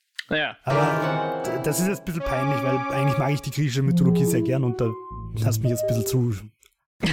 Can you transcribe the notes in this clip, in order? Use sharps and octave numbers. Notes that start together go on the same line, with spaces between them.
D#3 E3 F4 G4 A#4 B4
C#3 C4 F#5
E4
C#4 D6
F3
G#4
E4
F#4
C6
A1
A2
D#5
G4